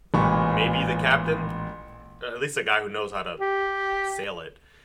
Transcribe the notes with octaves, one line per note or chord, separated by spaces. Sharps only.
A1 A#2 G#3 B5 C#6
G4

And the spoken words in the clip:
maybe the captain, at least a guy who knows how to sail it,